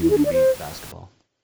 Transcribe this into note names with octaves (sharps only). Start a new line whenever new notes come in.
E4
G#4
D4
D5
C5